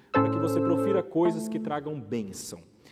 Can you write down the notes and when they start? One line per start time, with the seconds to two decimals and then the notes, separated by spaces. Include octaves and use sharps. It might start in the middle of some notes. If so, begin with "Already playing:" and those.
0.14 A2 C#4 A4 C5 E6
1.25 A3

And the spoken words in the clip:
para que você profira coisas que tragam bênção.